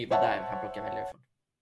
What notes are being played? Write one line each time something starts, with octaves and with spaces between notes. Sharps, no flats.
C5 C#5 E5 F#5 A5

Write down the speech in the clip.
ju vara där han plockar väljare ifrån.